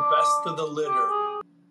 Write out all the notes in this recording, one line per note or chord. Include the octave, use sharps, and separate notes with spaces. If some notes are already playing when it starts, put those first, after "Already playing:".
Already playing: D4
G4
G#4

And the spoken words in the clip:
best of the litter